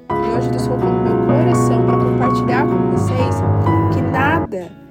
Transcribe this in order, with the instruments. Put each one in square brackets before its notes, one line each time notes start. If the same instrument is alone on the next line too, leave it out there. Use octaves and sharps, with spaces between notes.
[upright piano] C#2 B5
B2
C#2
F#3
C#2
B2
C#2 C#6
F#3
C#6
C#2
B2 C#6
C#2
F#3
G#1
F#2
G#1
E3 B5
G#1
F#2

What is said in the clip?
E hoje Deus colocou no meu coração para compartilhar com vocês que nada